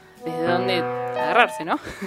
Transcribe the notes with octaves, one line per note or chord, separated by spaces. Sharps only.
B3
B2 C5 G6
D#5 A5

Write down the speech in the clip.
desde donde agarrarse, ¿no?